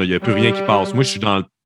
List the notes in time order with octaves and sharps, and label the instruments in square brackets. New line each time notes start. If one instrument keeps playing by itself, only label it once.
[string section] G3